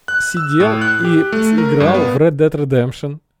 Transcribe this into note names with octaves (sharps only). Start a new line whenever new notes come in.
F#6
E6
A2
F#6
G4
A3
A#4
G2
B3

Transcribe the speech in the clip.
сидел и играл в Red Dead Redemption,